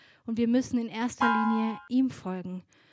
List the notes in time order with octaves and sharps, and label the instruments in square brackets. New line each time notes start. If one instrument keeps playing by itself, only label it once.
[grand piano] G#5 B5 C6 F6 G6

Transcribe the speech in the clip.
und wir müssen in erster Linie ihm folgen.